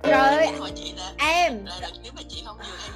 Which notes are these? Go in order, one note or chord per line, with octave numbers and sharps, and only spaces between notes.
E3 D4 A4 D#5